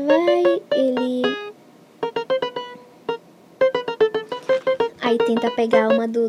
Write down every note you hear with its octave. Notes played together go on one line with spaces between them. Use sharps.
C#5
D5
C#5
D5
A#4
G#4
A#4
A#4
C5
B4
B4
A#4
C5
B4
A#4
A4
A4
B4
C5
C5
A#4
A4
A#4
A#4
B4
C5
C#5